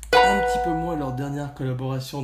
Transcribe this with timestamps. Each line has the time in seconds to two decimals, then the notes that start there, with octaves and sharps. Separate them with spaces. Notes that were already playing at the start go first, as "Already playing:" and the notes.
0.13 B4 F#5 A#5